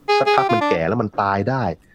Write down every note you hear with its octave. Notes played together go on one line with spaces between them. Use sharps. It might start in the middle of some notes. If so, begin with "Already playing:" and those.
G#4
G#4
G4
F4
D4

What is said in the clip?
สักพักมันแก่แล้วมันตายได้